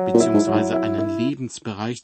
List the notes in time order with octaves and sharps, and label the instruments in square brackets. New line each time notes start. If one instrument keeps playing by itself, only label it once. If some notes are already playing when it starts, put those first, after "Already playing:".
Already playing: [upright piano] F#3
[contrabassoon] A#2
[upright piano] E4
[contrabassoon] G#2
[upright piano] F#3
[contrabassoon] G#2
[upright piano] E4
E4